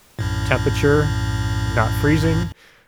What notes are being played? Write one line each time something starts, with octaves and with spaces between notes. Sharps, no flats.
A#1 F#2 A2